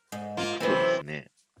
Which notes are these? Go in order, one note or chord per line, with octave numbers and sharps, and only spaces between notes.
G#2
A#3 F4
F#2 C3 E3 C4 B4